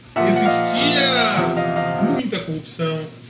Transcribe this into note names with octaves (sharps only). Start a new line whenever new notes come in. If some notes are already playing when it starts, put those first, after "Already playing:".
A#2 F3 E5 F#5
F#5
D#5 F5
A#2
F3
E5 F#5
E2 C3 F3 E5 F#5
D#5 F5
D#5 F5
C3 F3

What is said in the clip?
existia muita corrupção,